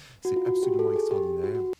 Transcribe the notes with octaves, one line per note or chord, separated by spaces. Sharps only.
F#4
F4
F#4
G4
A4
G#4
G4
F#4
F#4